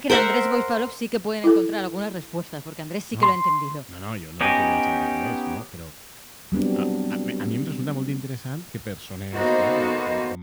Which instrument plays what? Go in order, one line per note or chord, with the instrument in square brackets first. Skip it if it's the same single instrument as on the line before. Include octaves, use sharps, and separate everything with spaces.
[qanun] A#4 C5 E5 F#5
[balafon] E4 A4
[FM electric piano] C6
[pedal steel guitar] B3 C#4 D#4 G4
[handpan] F#3 G3 B3 C4 D4
[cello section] A#3 B3 D#4 F#4 A4 C5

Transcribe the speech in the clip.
que en Andrés Bois Pavlov sí que pueden encontrar algunas respuestas, porque Andrés sí que No. lo ha entendido. No, no, jo no dic que hagi entès res, no? però a, a, a mi em resulta molt interessant que persones no? com, com, com